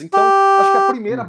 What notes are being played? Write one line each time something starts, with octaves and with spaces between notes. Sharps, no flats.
G4